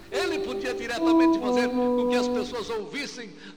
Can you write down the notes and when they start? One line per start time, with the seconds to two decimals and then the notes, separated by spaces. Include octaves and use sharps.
0.13 G4
0.97 E4
1.38 B3
1.70 B3